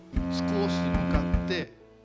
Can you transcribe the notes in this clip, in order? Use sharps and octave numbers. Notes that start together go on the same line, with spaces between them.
F2 C4
C4
D4
C4